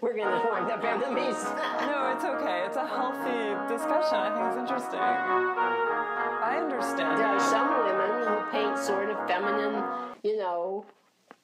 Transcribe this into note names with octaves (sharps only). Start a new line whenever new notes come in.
D#3 G#3 B3 A#4
B2 F#3 B3 G#4
C#3 F#3 A#3
B2 F#3 B3 D#4
C#3 G#3 B3
B2 A#3 D#4
C#3 F#3 A#3
A#2 A#3 D#4
D#3 A#3
D#3 G#3 B3 C#4
D#3 F#3 A#3
C#3 G#3 B3
D#3 A#3 D#4
C#3 G#3 B3
C#3 F#3 A#3 F#4
C#3 E3 B3
A#2 G#3 B3 F#4
B2 F#3 B3
A#2 F#3 B3 A#4
D#3 A#3 G#4
B2 A#3
D#3 A#3 F#4
A#2 A#3 C#4
D#3 A#3
D#3 F#3 B3
A#2 A#3 D#4
D#3 F#3 B3
A#2 G#3 B3 D#4
B2 A#3 C#4
A#2 F#3 B3
A#2 G#3 B3 D#4
A#2 A#3 C#4
C#3 F#3 A#3 B3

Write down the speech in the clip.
We're going to wind up enemies. no, it's okay. It's a healthy discussion. I think it's interesting. I understand. There it. are some women who paint sort of feminine, you know,